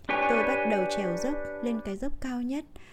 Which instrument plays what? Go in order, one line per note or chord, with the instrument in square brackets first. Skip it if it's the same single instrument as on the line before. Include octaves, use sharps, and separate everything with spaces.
[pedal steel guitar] D4 G4 B4 C#5 G#5